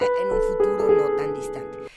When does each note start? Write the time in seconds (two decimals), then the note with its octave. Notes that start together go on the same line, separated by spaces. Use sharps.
0.01 B4
0.31 A4
0.60 G#4
0.80 A4
0.89 G#4